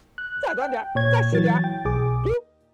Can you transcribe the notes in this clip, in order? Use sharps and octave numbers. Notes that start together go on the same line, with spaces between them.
F#6
G5
A#2 C#5 G#6
E3 F#3 A6
G5
B1 G#4 D6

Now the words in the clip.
再短点，再细点。嘟，